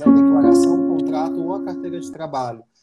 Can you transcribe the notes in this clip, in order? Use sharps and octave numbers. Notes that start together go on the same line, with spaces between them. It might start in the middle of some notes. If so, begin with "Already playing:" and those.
C#4
F4